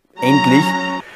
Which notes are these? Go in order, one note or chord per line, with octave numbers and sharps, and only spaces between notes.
F#3 C#4 A#5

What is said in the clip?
endlich